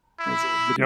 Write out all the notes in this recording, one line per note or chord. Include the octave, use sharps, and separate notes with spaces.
E4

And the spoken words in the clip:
Also mit ja.